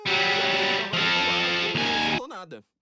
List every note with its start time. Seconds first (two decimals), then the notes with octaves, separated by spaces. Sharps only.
0.06 F#3 G3
0.93 F3 A4
1.75 D#2 G#5